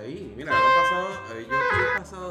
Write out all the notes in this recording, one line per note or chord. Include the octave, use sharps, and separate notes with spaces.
C5
C5
B4
G#4
B4